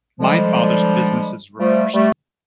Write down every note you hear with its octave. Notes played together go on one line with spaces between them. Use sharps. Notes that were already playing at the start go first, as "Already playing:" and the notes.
D3 F3 G3 G#3
F3 G3 A3
G3 A3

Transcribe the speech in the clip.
my father's business is reversed.